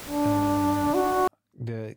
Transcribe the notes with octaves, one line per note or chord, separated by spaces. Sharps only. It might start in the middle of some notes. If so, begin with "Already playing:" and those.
D4
F#4